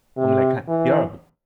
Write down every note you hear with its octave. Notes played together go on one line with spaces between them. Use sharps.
C3
E3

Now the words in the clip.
我们来看第二步，